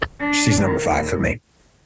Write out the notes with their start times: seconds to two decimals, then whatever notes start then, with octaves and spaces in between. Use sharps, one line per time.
0.20 D4
0.60 D#3
0.92 D#2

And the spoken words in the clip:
She's number five for me.